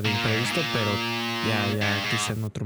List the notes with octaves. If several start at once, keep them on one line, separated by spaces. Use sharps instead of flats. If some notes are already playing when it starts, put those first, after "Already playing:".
A#2
G#2
G#2
A#2
G2
G#2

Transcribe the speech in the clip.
de imprevisto, pero ya, ya quizá en otro